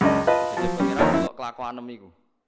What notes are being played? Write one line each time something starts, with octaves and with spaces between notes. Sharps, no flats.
C#2 F#2 C#4 D4 D#5
F4 B4 D#5 A5
F3 F#3
G3 C#4
D#2 D3 D#3 F3 C#5 A#5
F#2 E4